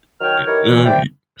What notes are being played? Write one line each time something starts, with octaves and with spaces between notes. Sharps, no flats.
D#3 F#3 C#5 G5 F6
E3 D#4 E4 G4 A#4 C#5
A#2 E3
E4 G4 C5 D5 G5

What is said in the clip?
Äh,